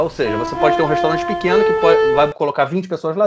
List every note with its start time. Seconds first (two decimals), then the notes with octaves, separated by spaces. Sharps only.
0.25 E4
0.56 F4
0.87 F4
1.48 A4
1.80 A4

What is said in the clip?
Ou seja, você pode ter um restaurante pequeno que pode, vai colocar 20 pessoas lá